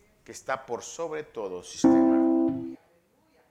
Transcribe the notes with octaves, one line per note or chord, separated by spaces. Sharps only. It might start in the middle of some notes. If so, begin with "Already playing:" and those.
C4 E4